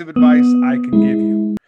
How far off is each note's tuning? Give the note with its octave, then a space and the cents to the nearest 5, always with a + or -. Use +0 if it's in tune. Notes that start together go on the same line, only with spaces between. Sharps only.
B3 +0 D#6 +15
G#3 +0 E4 -20